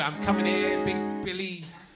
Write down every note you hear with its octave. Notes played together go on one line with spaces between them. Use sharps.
G#3 C#4 D#4 F#4 G#4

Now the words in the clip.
I'm coming here, big Billy